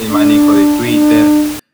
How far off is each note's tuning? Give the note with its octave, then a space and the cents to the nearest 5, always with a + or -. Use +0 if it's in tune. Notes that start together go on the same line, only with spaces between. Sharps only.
D4 +5
D4 +35